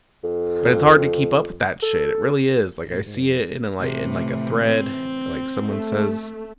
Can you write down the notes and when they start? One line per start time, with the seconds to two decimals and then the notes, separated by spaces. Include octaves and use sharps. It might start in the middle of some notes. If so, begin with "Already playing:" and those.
0.23 F2
1.82 A4
3.80 A2 C3 E3
4.66 C4
5.66 A3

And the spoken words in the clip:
but it's hard to keep up with that shit. It really is. Like I see it in a, like in like a thread. Like someone says,